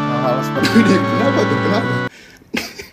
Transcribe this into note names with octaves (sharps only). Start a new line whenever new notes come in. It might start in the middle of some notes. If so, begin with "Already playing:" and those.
Already playing: D3 A3 D4
E4
A2 G3 C#4 G4
F#4
C#5
C#5
B4
B2 F#3 C#4